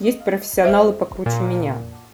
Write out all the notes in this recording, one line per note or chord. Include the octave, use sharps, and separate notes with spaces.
C5 E5
A#2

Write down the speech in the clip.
есть профессионалы покруче меня.